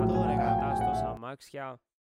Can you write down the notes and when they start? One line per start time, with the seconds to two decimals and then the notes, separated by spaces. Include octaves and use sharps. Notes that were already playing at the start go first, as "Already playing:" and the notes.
Already playing: A#1 A2 F#3
0.15 G#5
0.26 F#5
0.37 F5
0.47 G5
0.59 G#5
0.71 G5
0.81 F#5
0.92 E5